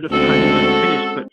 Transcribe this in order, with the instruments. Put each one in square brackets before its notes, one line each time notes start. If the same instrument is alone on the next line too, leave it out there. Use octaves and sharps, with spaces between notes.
[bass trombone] D2 [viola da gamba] G#3 C4 C#4 [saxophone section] F#4 A4